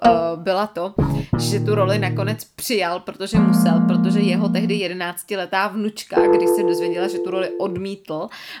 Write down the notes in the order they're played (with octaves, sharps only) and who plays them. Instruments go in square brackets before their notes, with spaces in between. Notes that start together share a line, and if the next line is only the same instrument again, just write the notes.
[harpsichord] A#3
[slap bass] D1 C#3 E3 G#3
A#2 D#3
[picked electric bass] F3 G#3 A#3
[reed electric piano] F4 A4 B4 A5